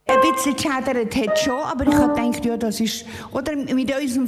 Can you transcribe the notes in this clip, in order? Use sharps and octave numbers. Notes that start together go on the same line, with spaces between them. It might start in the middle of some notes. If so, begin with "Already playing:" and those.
C5
D#5
D4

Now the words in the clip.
Ein bisschen geschädert hat schon, aber ich habe gedacht, ja, das ist, oder mit unserem